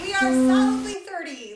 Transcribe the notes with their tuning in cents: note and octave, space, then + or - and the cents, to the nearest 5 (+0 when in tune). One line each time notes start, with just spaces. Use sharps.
C4 -25